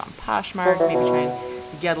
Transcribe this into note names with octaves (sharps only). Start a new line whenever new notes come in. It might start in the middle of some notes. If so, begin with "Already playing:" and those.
F#3
E3
B2